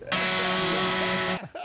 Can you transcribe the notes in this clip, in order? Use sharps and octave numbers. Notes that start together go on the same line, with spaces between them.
F#3 E4